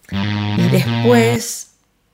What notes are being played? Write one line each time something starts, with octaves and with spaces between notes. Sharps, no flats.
G2
G#2
A#2
C3
A#2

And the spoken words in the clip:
y después